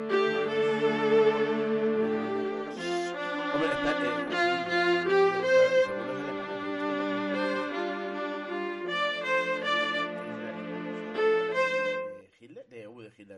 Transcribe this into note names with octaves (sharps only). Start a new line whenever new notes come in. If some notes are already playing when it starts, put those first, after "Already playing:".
Already playing: D3 A3 D4
G4
A4
G4
F3 C4 F4
D4
F4
F4
G4
C5
G3 D4
C5
F4
D4
F4
F3 A3 D4 D5
C5
D5
A4
C5